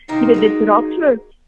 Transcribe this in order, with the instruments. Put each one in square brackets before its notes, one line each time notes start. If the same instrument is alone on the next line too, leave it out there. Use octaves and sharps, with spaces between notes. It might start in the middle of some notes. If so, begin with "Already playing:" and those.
[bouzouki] C3 D#3 A#3 [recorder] D#4
[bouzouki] F#3 G#3 A#3